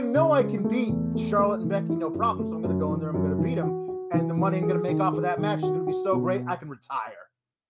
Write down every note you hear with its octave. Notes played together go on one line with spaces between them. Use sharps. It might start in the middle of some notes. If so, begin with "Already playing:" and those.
Already playing: C#4
C#3
G#3
A3
E2
A3
A3
E3
E4
F#2
A3
F#2
E3
F#2
E3
F#4
F#4
E3
E3
G#4
D#3
G#4
D#3
F#4
F#4
B2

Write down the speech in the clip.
know I can beat Charlotte and Becky no problem, so I'm going to go in there. I'm going to beat them, and the money I'm going to make off of that match is going to be so great I can retire.